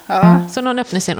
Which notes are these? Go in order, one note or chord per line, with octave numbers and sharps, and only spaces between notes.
F3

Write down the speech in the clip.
ja. Så någon öppningsscen.